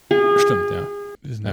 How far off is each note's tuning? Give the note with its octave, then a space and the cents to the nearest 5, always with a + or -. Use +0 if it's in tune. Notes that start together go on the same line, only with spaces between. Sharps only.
G#4 -30